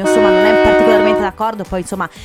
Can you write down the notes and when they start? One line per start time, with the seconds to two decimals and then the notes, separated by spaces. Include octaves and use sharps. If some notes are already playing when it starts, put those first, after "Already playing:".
0.05 D#4 F#4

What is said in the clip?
insomma non è particolarmente d'accordo, poi insomma